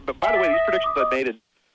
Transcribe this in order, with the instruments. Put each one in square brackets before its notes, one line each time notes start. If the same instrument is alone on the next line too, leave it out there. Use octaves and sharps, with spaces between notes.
[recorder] E5 [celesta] G#5
[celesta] D6 A6
D#6 A#6
D6 D#6
D#5 D6 D#6